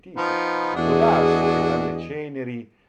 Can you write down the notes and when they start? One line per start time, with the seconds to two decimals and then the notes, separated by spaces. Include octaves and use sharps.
0.17 F3 B3 D#4
0.75 E2 A3 D4 F#4 G#4 D#5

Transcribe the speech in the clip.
tipo. Può darsi che dalle ceneri